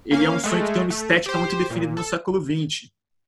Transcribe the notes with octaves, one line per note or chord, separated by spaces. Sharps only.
A#3 C#4 F5
G#3 A3
A3
G4 C5
A#2
A4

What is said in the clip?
Ele é um sonho que tem uma estética muito definida no século XX.